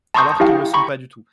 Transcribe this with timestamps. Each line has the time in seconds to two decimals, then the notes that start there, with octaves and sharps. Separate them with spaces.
0.14 A5 A#5 C6 C#6 D#6 G6
0.40 E4 G4 F5 G5
0.74 A#5 B5 C#6